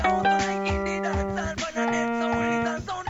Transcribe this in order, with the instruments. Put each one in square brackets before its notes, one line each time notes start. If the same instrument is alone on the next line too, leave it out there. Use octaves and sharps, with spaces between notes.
[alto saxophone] G3 [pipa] F#4
[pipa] G5
[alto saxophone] A#3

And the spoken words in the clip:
house tonight in the dance hall. But a dead soul is a sound